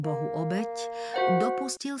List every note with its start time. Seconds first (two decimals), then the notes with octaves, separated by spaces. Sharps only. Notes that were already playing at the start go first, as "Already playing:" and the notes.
0.04 A#3
1.14 F#4 C5 F#5